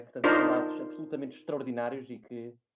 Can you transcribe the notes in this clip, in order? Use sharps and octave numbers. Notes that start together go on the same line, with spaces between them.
D4 D#4 F4 A#4 C5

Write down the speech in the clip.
Portanto, são dados absolutamente extraordinários e que,